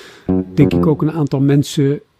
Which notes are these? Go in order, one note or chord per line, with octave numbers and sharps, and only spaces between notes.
F#2
F#2
F2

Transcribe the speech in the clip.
denk ik, ook een aantal mensen